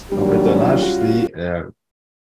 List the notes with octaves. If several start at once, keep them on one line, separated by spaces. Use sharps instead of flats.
D#3 F#3 G3 A#3 D4 G4
G3
C#4
F4
F#4
F4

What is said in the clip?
Donc, le tonnage, c'est euh,